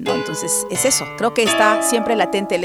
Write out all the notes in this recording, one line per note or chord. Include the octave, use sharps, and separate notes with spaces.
G#3 B4
D3
C#4 E4 D5 D#5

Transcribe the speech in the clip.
¿no? Entonces, es eso. Creo que está siempre latente el